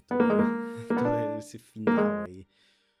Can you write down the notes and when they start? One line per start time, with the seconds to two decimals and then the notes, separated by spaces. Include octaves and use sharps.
0.11 B3
0.20 A#3
0.30 G#3
0.39 A#3
0.90 A#3
0.97 B3
1.05 D4
1.87 A#3
1.97 G#3